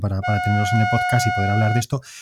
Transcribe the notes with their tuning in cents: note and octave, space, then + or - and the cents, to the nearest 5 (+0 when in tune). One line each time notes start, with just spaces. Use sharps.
F#5 -35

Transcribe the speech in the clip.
para, para, tenerlos en el podcast y poder hablar de esto,